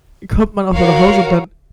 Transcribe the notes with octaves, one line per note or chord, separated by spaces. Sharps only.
F#4 A#4 C#5 F5